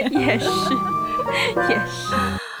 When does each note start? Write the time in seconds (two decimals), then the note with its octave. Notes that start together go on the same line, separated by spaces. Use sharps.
0.15 A#2 G4 F#5 G5
0.46 A1 E3 G3 F#4 D6
0.91 D#3 A3
1.26 A#2 E3 F#3 A#4 C#5 A#5
1.56 B2 F4 B4 D5 G6
2.05 F2 G3 C#4 D#6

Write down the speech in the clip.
也是，也是。